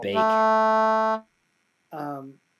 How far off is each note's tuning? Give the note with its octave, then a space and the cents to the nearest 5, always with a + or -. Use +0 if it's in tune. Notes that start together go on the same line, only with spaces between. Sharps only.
A3 +0